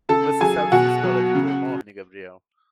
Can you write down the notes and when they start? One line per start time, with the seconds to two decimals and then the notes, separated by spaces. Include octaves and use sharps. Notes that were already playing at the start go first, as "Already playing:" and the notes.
0.09 C#3 A4 A5
0.41 F#3 G#4 G#5
0.72 B2 F#4 F#5
1.04 F#3
1.35 C#3